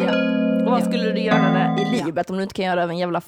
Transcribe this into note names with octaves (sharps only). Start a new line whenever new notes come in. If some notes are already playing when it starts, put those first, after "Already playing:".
Already playing: F#3 A3 C4 B4 C5
D#5
C5
E3 A3 C4 F#5
F#5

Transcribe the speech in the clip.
Ja. Och vad Ja. skulle du göra det i livet om du inte kan göra det över en jävla